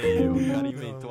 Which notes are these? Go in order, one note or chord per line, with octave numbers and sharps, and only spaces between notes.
F2 A#4
E3 C4
C#3 C4
C#4